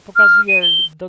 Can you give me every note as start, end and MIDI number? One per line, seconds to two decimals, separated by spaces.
0.16 0.41 89
0.48 0.61 99
0.62 0.84 103